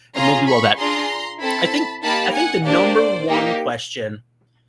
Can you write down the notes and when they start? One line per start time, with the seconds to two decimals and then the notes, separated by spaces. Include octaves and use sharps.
0.15 C#4 F4 G#4 A#5 C6
0.47 B5 C#6
0.78 D4 F4 G#4 A#5 C6
1.40 C4 E4 A4 A5 B5
2.03 A#3 D#4 G4 A5 B5
2.33 F#5 G#5
2.65 A#3 D4 G4 C5 D5
3.28 A#3 D#4 G4